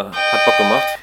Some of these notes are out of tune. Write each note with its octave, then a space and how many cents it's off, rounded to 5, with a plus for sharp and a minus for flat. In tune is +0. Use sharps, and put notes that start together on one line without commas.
D#5 -30 G5 +0